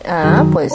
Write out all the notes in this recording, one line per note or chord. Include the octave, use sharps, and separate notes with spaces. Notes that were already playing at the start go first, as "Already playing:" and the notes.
F#2 D#3 F#3 G#4